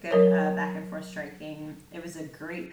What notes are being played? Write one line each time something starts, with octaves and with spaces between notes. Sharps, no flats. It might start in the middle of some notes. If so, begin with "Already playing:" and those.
F#3 A#4 C#5